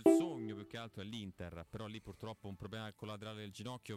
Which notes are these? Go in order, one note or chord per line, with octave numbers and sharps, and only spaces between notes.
E4 G4